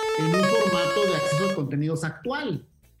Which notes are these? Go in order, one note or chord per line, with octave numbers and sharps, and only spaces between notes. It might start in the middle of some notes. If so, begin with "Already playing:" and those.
Already playing: A4
D#5
C#5